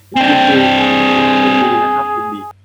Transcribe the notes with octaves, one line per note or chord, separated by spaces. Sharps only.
C4 D4 G5
G#4